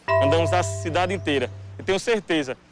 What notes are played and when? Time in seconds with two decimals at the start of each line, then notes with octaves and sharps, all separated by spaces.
0.08 G2 E5 C6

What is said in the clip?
andamos a cidade inteira. E tenho certeza